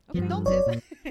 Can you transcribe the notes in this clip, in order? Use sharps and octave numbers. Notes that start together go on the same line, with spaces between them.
G2 F3
G1 F#3 C#5 D5
A#2